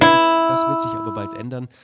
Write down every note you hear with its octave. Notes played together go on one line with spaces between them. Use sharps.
E4